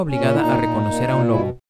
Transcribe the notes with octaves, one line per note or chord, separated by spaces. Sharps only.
C#4
A#2
E4
A#2 D#4
A#2
A#2
A#2
B2 E4